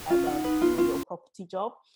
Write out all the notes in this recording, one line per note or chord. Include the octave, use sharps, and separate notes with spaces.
C#4 F4
D#4 F#5
D#4 B4
B3 F4
C#4 F4